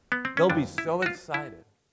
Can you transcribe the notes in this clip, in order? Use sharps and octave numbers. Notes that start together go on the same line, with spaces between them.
B3
C4
C#4
F2 D3 G3 D4
E4
F#4
F4
E4